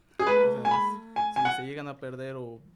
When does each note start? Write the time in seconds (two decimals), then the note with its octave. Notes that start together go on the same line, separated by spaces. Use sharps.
0.19 G#4
0.27 B4
0.65 G#5
0.71 B5
1.16 G#5
1.36 G#5
1.45 F#5